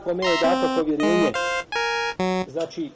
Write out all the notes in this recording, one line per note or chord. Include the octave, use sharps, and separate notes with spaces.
E5 A#5 C6
C4
G#3 D#5
C5 F5
A#4 G#5
F#3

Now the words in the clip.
kome je dato povjerenje. Znači